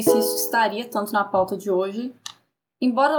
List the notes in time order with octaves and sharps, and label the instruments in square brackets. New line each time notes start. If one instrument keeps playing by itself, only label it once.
[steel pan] E4 G#4 B4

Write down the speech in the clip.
se isso estaria tanto na pauta de hoje, Embora